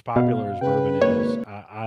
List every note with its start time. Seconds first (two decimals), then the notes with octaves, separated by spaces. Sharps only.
0.16 B2 F5
0.61 C#3 B4 G5
1.02 G#1 A#3 C#5